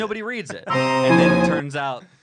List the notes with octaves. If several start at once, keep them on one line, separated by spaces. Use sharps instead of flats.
C3 C5 A#5 C6 D#6 E6
D#2 F3 E4 G#5 B5